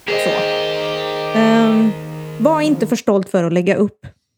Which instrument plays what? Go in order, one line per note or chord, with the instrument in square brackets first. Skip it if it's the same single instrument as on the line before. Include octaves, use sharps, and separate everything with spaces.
[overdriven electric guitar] D#3 A#3 [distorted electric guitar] G4 [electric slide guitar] G#4 C5 D#5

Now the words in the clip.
så. Um, var inte för stolt för att lägga upp.